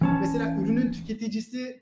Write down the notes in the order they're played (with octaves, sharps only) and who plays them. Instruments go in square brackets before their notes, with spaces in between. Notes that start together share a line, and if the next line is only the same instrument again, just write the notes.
[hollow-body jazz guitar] E3 C#4 A5